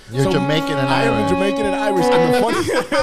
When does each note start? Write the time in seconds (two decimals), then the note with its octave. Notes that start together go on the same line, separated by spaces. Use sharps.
0.17 C#4
1.99 B3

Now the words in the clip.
You're Jamaican and I am a Irish. Jamaican and Irish. And the funny,